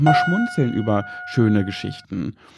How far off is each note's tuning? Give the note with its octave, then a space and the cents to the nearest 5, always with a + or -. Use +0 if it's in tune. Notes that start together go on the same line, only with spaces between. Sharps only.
F#5 -45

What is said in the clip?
mal schmunzeln über schöne Geschichten.